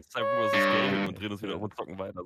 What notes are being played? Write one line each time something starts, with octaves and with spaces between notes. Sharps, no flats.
C#5
G2